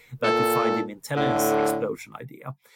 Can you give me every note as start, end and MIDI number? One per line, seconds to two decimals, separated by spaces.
0.24 0.87 46
0.24 0.82 69
1.17 1.85 45
1.17 1.88 50